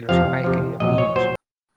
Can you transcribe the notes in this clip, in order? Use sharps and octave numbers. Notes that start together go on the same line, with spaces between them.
F2 C3 F3 F5
F2 C3 F3
A#1 A#2 F#3 D#5
C#5
A#2 F#3 C5